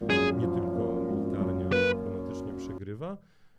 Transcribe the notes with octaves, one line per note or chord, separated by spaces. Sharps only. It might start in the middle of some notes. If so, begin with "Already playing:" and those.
Already playing: G#1 F3 A#3
F#2 G#4
F3
A#3
G#1
F#2
A#3 B4